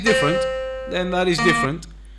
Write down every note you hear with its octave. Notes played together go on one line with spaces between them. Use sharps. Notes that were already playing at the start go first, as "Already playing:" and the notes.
C4
A#3